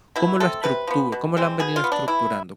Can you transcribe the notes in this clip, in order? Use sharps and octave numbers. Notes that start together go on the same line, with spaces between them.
B2 E4
A3 C4 A4
C3 B4
F3 B3
B2
G#3 C4
B2 G#4
F4
B3
D4
E3 E4